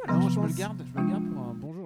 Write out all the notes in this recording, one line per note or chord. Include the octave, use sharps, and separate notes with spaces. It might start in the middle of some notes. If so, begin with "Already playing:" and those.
C3 F3 B3
F3 G#3 D4 F4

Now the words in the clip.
Alors non, je, je, me le garde. Je me le garde pour un bonjour.